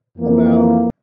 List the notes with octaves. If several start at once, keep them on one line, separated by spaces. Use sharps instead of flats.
F2 E3 A#3